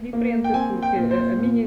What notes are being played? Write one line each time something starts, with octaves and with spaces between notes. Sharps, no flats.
A#3
G5
C4 G#5
G5
A#2
C5
A#2